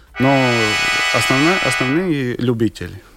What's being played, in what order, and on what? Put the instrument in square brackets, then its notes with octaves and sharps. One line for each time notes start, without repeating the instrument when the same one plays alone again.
[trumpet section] G4 G#4 B4 D#5 E5 F#5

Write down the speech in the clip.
Но основная, основные любители.